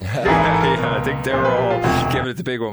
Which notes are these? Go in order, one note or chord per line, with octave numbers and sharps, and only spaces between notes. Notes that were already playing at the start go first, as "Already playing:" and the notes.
G#1 G#2 E3 G#4
A4
A#4
B2
C#2
B1 A#2 F3 C5
B4
G4
F4
E1 D2 C3 F#4